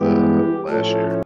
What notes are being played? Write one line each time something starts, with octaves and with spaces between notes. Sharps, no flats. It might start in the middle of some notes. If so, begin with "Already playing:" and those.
Already playing: G2 E3 G#3 B3 G4
A2 F3 A3 C#4 A4